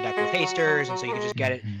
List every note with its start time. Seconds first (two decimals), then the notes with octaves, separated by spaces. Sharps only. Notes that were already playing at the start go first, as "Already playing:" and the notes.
Already playing: F#4
0.17 G#3
0.41 F#3
0.65 F#3
0.89 F#3
1.08 A#3
1.13 G#3